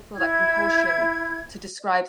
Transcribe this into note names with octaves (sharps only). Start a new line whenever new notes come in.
E4 G#6